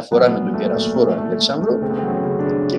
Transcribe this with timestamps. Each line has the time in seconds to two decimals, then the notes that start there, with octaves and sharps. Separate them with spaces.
0.12 F#3 B3
0.34 A#2
0.54 A3
0.75 A#2
0.97 A3
1.18 A3
1.39 A3
1.61 A3
1.81 C#3 C4
1.89 B3
1.98 C4
2.03 F#3
2.10 C#4
2.25 C#3
2.39 D4
2.46 C#3